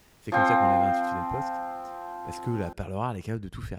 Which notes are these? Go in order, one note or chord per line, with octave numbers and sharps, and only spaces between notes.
F3 C4